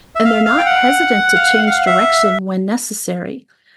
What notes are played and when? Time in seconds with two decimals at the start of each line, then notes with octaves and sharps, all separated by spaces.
0.15 E5
0.25 F5
0.45 F5
0.58 G5
0.66 F#5
1.35 F5
1.46 F#5
1.67 F5
1.87 E5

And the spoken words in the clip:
and they're not hesitant to change direction when necessary.